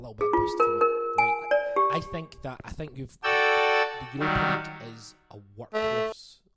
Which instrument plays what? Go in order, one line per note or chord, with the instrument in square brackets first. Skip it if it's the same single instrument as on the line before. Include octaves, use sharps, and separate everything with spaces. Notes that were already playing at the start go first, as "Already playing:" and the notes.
[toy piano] G#4
F4
A#4
A#4
G#5
D5
G4
[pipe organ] F#4 A4 D5 G5 E6
D#3 F#3 G3
[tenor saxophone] A3